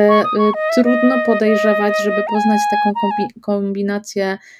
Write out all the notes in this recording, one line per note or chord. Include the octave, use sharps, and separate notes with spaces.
C#6
D#6
C#6
D#5
E5
D#5
D#5
A#5
G#5
A#5
G#5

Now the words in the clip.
yy, trudno podejrzewać, żeby poznać taką kombinację